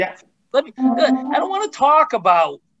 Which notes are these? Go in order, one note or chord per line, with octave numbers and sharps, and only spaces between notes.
C4
A#3
C4
D4